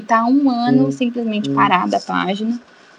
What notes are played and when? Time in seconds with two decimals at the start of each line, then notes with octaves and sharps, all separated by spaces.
0.67 C#3
1.43 C#3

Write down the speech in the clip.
Tá um ano simplesmente parada a página